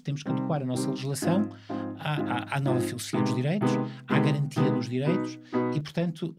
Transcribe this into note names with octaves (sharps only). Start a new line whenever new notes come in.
C3 D#3 G3 C4
C3 D#3 G3 C4
G#2 F3 C4 F4
G#2 F3 C4 F4
G#2 F3 C4 F4
G#2 F3 C4 F4
C3 D#3 G#3 B3
C3 D#3 G#3 B3
C3 D#3 G#3 B3
C3 D#3 G#3 B3
B2 B3 D#4
B2 B3 D#4